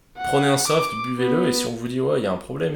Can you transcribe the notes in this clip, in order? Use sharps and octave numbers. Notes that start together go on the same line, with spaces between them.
F#5
D6
B3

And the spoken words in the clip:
prenez un soft, buvez-le et si on vous dit Ouais, il y a un problème